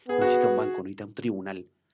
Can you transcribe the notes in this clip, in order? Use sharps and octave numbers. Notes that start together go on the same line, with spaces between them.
B3 G#4
F#4